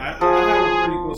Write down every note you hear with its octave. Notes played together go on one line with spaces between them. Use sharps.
F3 G#4